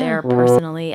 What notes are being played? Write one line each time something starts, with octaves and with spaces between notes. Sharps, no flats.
B2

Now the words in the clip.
they're personally?